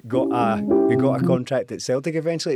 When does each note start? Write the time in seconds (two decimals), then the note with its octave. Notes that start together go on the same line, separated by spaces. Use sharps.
0.12 C#4 E4 G4
0.40 G#3
0.67 C#4 E4 G4
0.94 C3
1.21 F3